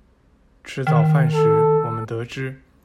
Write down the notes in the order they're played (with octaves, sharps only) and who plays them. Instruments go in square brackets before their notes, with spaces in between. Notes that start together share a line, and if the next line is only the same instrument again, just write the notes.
[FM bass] D#3
[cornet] A4